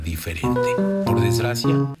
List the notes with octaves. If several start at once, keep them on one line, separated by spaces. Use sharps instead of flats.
B2
B4
G3
A#2
C#3